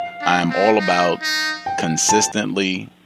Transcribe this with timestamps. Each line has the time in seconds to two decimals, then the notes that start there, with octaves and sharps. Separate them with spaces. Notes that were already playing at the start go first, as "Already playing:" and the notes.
Already playing: F5
0.21 D4
0.50 C4
0.79 D#4
1.22 D#4
1.66 G5
2.09 A5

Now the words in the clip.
I'm all about consistently